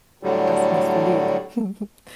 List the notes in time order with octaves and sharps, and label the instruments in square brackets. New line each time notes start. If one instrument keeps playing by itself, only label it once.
[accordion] A2 D3 F#3 G3